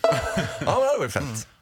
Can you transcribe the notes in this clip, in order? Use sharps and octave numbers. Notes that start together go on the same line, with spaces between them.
E5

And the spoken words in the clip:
Ja, men det hade varit fett.